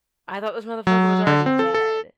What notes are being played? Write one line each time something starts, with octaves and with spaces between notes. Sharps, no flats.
F#3
D3
C4
A4
A4